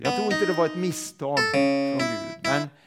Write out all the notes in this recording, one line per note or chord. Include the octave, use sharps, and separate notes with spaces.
B3
D#4
A4
C#3
E4
E4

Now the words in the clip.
Jag tror inte det var ett misstag från Gud. Men